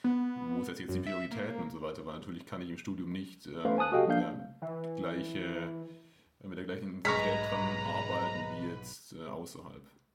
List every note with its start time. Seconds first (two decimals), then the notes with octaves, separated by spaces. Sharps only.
0.04 B3
0.88 F#2
1.06 E5
1.31 A#3
3.65 A3 C#4 B4 C5 F5
3.78 G#5 A5 D#6 F#6
3.92 F#4 G4 A4 D#5 F5 G5
4.07 F3 A#3 D4 F5 G6
4.62 E3
7.05 B1 G#2 G#3 B4 A#5 C#6 F6 B6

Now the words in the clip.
wo setze ich jetzt die Prioritäten und so weiter, weil natürlich kann ich im Studium nicht ähm, ja, gleiche, äh, mit der gleichen Intensität dran arbeiten wie jetzt äh, außerhalb